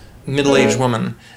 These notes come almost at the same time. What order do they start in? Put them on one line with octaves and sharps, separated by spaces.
C#4 B4 A3 G#4